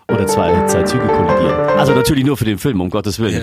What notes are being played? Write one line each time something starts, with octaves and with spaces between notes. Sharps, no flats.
G2 A#4
D3
A4
D3
A4
G2
D3 G4
D#2
G4
D3
D#2 A4
G2 C5
D3
D5
D3
C5
G2
A#4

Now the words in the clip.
Oder zwei, zwei Züge kollidieren. Also natürlich nur für den Film, um Gottes Willen.